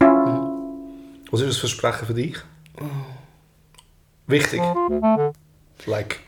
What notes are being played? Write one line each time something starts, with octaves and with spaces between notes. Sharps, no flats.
C#4 E4 F4
F3
F4
D2
A3
D3